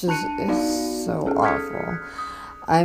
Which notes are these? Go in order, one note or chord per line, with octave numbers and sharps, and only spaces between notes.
D4 A5 F#6 C#7 D#7
B3 D#4 F#4 D5 F5
C#4 G#4 A4
D#6 F6 F#6 G#6 B6 C#7
D#6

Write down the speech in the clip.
just it's so awful. I